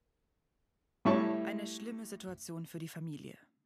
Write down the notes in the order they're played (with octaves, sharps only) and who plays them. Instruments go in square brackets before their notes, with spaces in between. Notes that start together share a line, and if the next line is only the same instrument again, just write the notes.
[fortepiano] A2 G3 E4 C#5 A5 C#6